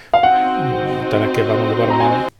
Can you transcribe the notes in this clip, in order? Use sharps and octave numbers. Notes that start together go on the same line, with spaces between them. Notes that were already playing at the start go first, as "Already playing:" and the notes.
F5
C4 D#4 F#4 C5 D#5 F#5
A#5
G#5